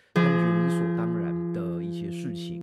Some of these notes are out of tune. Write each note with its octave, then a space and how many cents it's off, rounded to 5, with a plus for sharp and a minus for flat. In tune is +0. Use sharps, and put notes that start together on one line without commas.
F3 -30 G#4 +10